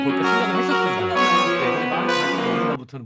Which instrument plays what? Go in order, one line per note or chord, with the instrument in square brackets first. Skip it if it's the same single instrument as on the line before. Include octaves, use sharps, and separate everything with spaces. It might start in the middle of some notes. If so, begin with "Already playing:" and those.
Already playing: [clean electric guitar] C#4
F#3
[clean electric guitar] F#4 [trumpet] A#4
[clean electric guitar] F#3
F#4
[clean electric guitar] F#4 [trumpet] A#4
[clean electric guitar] F#3
F#3
[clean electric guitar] B3 [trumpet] C#5
[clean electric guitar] F3
F3
B3
B3
F3
[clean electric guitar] F4 [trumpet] B4
[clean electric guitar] F#2
A#3
F3